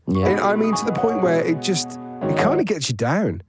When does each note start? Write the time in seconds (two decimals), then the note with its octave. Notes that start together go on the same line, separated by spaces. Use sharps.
0.15 C#6
0.23 B1 B2 G#3 D#4 G#4 F#5 B5
0.64 D#6
0.72 G#5 C#6
0.85 B4 D#5
0.98 C#5 F#5
1.10 C#5 F#5
1.22 B2 G#3 B3 G#4
2.21 G#2 D#3 F#3 C#5
2.32 D#5
2.38 C#5 F#5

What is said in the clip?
Yeah. It- I mean to the point where it just it kind of gets you down.